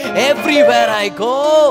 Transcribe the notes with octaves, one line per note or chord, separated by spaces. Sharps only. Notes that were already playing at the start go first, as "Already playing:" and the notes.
G#3 F4
A#3
G#3 A3 C#4 F4
D5 F5 G#5
D4
A3 B4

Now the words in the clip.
everywhere I go